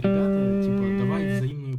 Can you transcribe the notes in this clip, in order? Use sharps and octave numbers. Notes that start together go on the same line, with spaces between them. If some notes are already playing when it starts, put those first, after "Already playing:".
G3